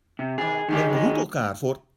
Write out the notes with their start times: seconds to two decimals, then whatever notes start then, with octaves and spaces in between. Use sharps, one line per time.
0.19 C3
0.38 B2 D#3 G#4
0.69 D#3 G#3 D#4 G4 G#4
0.89 F#3 G#3 A#4